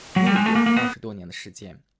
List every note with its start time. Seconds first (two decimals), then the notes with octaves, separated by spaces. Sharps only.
0.16 F#3
0.26 G3
0.36 G#3
0.46 A3
0.55 A#3
0.66 A#3
0.77 B3